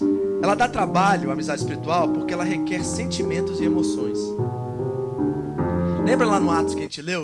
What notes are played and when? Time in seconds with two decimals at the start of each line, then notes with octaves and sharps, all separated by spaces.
0.01 G2
0.40 G1
0.80 F3
1.20 G#2
1.60 B2
2.00 B1
2.39 D#3
2.79 F2
3.19 G3
3.59 G#2
3.99 G#3
4.38 B2
4.79 C3
5.18 D2
5.58 F2
5.98 F1
6.38 G2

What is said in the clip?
ela dá trabalho, a amizade espiritual, porque ela requer sentimentos e emoções. Lembra lá no Atos que a gente leu?